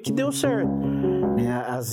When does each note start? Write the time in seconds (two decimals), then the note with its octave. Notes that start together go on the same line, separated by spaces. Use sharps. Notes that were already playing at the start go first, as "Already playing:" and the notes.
0.06 C#3
0.25 C#3
0.44 C#3
0.64 C#2
0.84 C#3
1.03 F#3
1.23 C#2